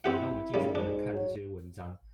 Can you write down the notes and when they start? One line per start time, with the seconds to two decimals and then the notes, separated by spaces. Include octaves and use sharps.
0.04 C4 E4 G4 F#5
0.54 D#2 C#3 G3
0.75 G#2 D4
1.14 F#3